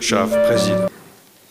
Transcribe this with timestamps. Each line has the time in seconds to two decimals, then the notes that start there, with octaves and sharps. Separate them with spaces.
0.08 A2
0.31 A2 D5
0.53 F#3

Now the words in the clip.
Chave préside.